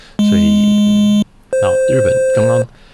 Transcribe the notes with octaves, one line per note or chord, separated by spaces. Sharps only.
G#3
C5